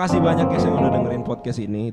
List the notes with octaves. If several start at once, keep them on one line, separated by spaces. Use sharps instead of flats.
G1 F2 C#3 F3 C4 D4
B3 C#4
A#3 C4
G1 F2 C#3 F3 A3 B3
G#3 A#3
G#3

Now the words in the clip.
kasih banyak guys yang udah dengerin podcast ini.